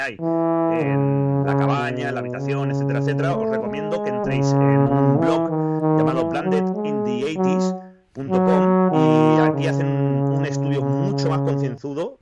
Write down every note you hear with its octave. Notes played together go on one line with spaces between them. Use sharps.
E3
C#3
C#3
B2
C#3
A3
G#3
C#3
C#3
E3
D#3
D#3
E3
F#3
G#3
F#3
F#3
D#3
C#3
C#3
C#3
C#3